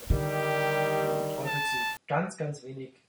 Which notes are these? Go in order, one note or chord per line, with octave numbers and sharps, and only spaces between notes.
D3 D#3 G3 G4
A5